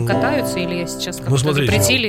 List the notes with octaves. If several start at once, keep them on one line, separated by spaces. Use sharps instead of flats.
C3 G3 C4 E4
C3 G3 D4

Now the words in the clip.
м, катаются, или я сейчас ну, как-то смотрите, запретили,